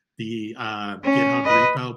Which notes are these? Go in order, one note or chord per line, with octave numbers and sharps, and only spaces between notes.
C#4
B4 D#5